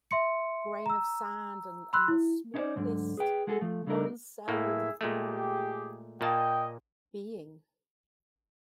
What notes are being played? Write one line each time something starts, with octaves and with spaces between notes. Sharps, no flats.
E5 C6 C#7
A#5 E6
B5 C6 E6 F#6
E4
C#4 D#4 E4 G#4 C5 D5
D2 G#2 D3 F#3
G#4 B4 G5
G#3 F#4 G#4 A4
F3 A3
C#3 G3 A3 D4 D#4 A#4
A2 A#3 G#4 E5
A#2 G#3 A3 G4 G#4
A#2 A#3 D#5 G5 A5